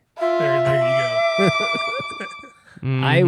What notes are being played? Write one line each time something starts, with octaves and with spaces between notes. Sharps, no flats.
F4 E5
D6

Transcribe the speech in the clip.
There there you go. I Mhm.